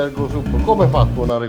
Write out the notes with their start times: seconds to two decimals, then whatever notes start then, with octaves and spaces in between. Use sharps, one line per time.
0.17 A2
0.30 C#3
0.46 C#2
0.59 D4
0.81 C3
0.95 A#1
1.16 D#2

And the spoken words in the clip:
ergo sub. Come fa a tuonare